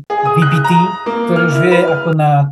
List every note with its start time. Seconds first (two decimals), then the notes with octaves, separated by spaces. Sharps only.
0.10 G#4
0.25 D#6
0.42 F#6
0.64 A#5
1.06 A#3
1.36 F6
1.52 E4
1.71 B4
1.88 F6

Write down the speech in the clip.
vybitý, ktorý už vie ako na